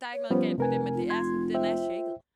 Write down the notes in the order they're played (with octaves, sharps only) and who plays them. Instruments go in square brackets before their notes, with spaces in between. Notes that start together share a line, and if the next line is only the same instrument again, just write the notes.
[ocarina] C#5
[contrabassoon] F3 [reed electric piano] G3 B3 C#4 [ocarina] C5
[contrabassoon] F1 [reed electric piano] C3 A#4 G#5 [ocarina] B4
[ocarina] F4
[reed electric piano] C6 G#6
C5 E5 G5